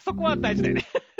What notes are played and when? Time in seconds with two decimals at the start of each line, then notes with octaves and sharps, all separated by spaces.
0.09 C2
0.25 C3 A#3 F4
0.41 C2
0.57 C3 A#3 F4